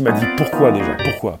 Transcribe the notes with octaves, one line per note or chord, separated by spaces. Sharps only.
F#3 G#3 A3 B3 C#4 D#4
B3 C4 F4 D5
D#3 E3 A#3 B3 D#4 F4
G3 A#3 D#4 F#4 G#4
F#2 B2 G4 D5 A#5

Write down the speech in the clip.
m'a dit pourquoi déjà? Pourquoi?